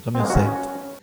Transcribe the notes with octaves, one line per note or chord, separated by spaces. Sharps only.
C4
G#3
A#3
F#4
C#4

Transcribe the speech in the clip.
caminho certo.